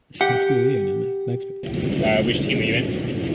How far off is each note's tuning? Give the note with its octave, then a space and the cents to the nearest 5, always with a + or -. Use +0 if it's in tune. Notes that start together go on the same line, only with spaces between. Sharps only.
G4 +0 F#5 +0